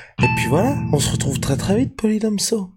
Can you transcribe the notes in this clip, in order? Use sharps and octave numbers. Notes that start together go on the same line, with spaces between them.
B1 E2 A2 A5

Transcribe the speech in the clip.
Et puis voilà, on se retrouve très très vite Polydomso.